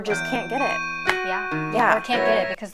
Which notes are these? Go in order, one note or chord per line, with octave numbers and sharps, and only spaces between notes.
E2 G6 D7
C#6 D#7
F#4 F#5
D#3
F#3 B3 E4 A#4 C#5 E5 A#6